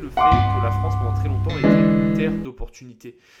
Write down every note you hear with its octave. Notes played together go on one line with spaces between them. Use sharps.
F#5 C6 D6
C2 G2 B3
D3
E3 G#3 D4